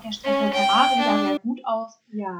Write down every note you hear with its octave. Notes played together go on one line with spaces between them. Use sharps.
C#4
G5
D4